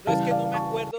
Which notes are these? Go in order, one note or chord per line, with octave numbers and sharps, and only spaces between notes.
C#3 E3 G3 F5 A5
D5 F5
A5 C#6